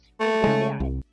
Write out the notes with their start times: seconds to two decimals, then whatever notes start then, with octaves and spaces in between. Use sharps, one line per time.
0.20 A3
0.44 C#3 G#3
0.80 C2